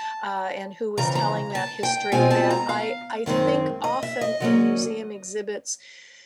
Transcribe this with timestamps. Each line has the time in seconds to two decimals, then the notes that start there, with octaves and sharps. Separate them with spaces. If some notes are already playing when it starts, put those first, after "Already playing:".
Already playing: A5
0.97 F2 C#3 E3 A#5
1.15 A#5
1.55 A5
1.83 G5
2.12 B2 G#3 C4 F4 G#5
2.31 A5
2.50 A#5
2.69 F5
3.26 F#2 D#3 G#3 C4
3.84 D#5
4.03 E5
4.21 D#5
4.40 D3 F#3 A#3 C#4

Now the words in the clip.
uh, and who was telling that history. That I, I think often in museum exhibits,